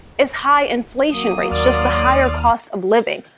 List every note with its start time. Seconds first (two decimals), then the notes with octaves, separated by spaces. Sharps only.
1.12 F#3 A#3 D#6
1.51 D#2 D5 C6 D#6 F6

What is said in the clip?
is high inflation rates, just the higher cost of living.